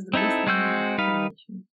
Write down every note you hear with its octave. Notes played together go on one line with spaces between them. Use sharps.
C4 D#4 E4 A4
G#3 C4 F#4 E6 G6
G3 D#4 B4 F5